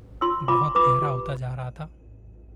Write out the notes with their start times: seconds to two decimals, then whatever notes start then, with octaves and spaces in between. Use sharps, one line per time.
0.21 F4 C6 E6
0.48 F4 B5 D6
0.75 B4 B5 D6
1.02 G4